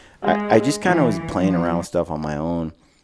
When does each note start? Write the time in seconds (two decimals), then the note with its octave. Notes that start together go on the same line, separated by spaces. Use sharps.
0.24 G#3
0.85 E3
1.38 F3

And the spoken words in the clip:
I, I just kind of was playing around with stuff on my own,